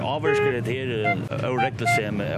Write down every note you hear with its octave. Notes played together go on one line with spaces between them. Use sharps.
G#4
F5
G5
F5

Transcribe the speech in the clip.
Avvarskar det här och her og reglesem,